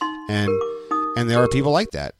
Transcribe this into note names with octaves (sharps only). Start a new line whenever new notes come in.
D#4 C6
G4 A#4
D6
D#4 D#6
G4 A#4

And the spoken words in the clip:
and and there are people like that.